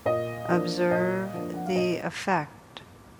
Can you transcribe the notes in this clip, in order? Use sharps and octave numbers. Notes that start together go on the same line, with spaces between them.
A#2 D#5
F3 A#3 D4
A#2 D#5
F3 A#3 D4
F#5
F5
A#2 D#5